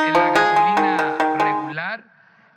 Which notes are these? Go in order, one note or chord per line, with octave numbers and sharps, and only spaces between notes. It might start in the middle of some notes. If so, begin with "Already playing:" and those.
Already playing: D#4
F3
G#3 G#4
G#3
D#3
D#3
D#3
G#3